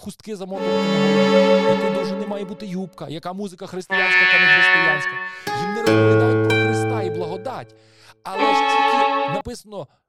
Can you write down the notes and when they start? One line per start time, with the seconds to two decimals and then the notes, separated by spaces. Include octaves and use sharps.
0.58 G3 C#4 A4 C#5
3.92 F#3 A6
5.47 G#4
5.86 A2
6.50 G5
8.34 C#4 A4